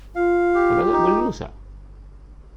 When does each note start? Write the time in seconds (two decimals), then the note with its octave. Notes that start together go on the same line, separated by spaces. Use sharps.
0.15 F4 F5
0.55 G4
0.93 D#4